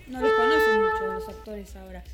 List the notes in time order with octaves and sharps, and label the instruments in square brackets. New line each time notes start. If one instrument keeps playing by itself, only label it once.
[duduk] A4